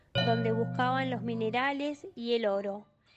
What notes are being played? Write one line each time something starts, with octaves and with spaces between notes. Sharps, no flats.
B2 F3 C#5 F5